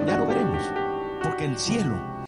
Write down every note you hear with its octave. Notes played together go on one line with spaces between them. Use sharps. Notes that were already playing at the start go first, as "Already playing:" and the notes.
Already playing: A1 G2 D#3 G#3 C4 D4
F#4
G4
G4
G4
F#4
C#2 C3 F3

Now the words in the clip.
Ya lo veremos, porque el cielo